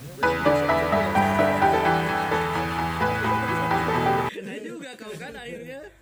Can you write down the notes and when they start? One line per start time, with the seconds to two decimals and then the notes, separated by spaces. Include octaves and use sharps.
0.23 E2 B4
0.45 D3 D5
0.69 E2 E5
0.92 G2 E5
1.15 G2 G5
1.39 D3 E5
1.62 E2 G4
1.73 A4
1.85 E3 G4
2.09 E3
2.31 E2 A4
2.55 E2
2.78 E2
3.01 A2 B4
3.24 A2
3.48 E3
3.71 E2 G4
3.88 A4
3.94 B2
4.06 G4